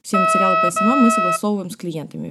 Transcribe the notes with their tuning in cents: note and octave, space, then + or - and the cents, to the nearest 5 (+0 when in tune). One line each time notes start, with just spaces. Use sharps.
E5 -30
E5 -30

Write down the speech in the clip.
Все материалы по SMM мы согласовываем с клиентами.